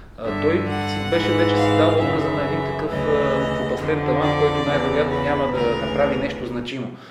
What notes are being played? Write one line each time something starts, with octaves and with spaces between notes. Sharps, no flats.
G2 D3 E5
F#5
G#2 E3
F5
F#2 C#3 E3 E5
D2 C#3 E3 D#5
F2 D3
D5
E2 C#3 E3
B4
D2 C#3 E3 A#4